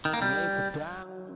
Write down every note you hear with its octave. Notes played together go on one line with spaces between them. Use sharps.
D#3
A#3
G3